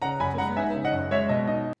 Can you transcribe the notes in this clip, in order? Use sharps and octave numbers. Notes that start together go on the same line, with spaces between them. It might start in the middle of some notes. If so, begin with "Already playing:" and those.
C#3 F#5 A#5
F#2 G#5 B5
G#3 F#5 A#5
D#4 E5 G#5
C#3
D#5 F#5
F#2
G#3 C#5 E5
B2 D#5
D#4 D#5